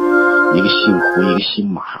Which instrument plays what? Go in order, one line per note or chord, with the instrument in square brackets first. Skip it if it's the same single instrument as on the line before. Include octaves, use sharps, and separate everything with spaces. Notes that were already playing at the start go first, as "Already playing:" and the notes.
Already playing: [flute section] D4 F4 C5
F6
F4 G#4 C5
G6
F6
D#6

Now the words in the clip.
一个姓胡，一个姓马